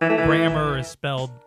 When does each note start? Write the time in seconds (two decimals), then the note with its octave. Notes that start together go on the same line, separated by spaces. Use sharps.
0.02 E3
0.10 A3
0.18 E3